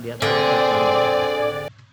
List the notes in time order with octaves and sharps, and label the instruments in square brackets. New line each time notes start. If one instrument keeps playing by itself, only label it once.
[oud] D3 [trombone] C4 [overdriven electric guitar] G#4 [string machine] D5